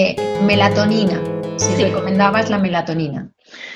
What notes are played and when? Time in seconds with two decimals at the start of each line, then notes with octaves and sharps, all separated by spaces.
0.17 G#2 G#4
0.35 E3
0.53 G#2
0.71 E3
0.89 G#2
1.07 E3
1.25 G#2
1.43 E3
1.61 G#2 A4
1.79 E3
1.97 G#2
2.15 E3
2.33 G#2